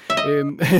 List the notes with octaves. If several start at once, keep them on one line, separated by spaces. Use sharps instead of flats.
E5
D#5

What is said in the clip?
Øhm,